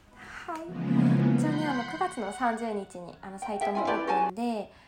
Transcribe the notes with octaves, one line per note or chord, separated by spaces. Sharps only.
C#3 E3 F3 G#3 A#3 B3
F#5 B5 C6 G6
F#5
G5
G#4 E5 G5
E4 F4 G#5
E4 G4 B4 D5
F#4 G#4 G#5 A5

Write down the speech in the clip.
はい。じゃあねあの9月の30日にあのサイトもオープンで